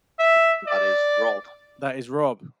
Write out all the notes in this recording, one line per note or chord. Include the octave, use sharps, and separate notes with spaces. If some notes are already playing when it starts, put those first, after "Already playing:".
E5
D5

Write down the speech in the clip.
That is Rob. That is Rob.